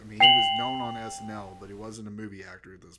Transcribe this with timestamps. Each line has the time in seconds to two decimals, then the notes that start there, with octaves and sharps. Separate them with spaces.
0.20 G5 C7 F7 F#7